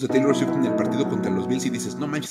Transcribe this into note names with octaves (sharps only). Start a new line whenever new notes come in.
B2 D#4
F#3 E4
B2 E4
A3 D#4
B2
F#3
B2